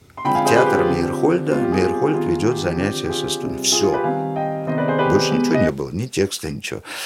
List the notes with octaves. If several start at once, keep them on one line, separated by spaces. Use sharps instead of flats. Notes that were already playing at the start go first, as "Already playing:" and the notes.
C6
D3 F3 G#3 C4 G5 B5
F5 G#5
G#4 C5
G4 B4
G4
F4 G#4
D3 F3 C4 G4
B2 G3 C4 F4
G4
F4 G#4
F4
G4
G4
D#3 B3 F4 G#4
G4
G4
G4
D3 F3 C4 G4
G4
F4 G#4
C3 G3 C4
F4 G#4
F4 G#4
G4 B4
D#3 G3 C4 F5 G#5
D#5 G5
C3 D#3 B3 C5 D#5
B4 D5
G#4 C5
G4 B4
B2 G#3 B3
D#5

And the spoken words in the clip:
театр Мейерхольда, Мейерхольд ведет занятия со студентами. Все. Больше ничего не было, ни текста, ничего.